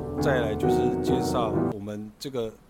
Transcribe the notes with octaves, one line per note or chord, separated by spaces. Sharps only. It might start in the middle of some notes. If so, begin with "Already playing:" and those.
Already playing: E1 D2 D3 G4
E1 D2 D3
F1 E2 C3 D#3 F#3 F#4
F1 E2 C3 D#3 F#3 F#4
A2 E3 G3 B3 F4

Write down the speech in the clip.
再来就是介绍我们这个